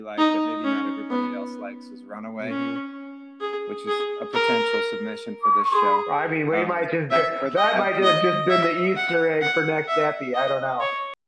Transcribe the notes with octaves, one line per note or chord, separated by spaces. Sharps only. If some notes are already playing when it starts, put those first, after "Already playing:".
D#4
C#4
B3
C#4
G#4
G#4
A#4
G#4
E5
D#5
D#5
E5
F#5
F#5
E5
D#5
C#5